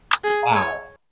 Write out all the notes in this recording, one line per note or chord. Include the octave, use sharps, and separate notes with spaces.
G#4
C#5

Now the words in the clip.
wow.